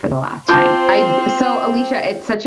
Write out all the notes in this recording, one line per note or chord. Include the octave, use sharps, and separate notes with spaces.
C4 F4 C5 A5 D6 G6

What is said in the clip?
for the last time. I so Alicia, it's such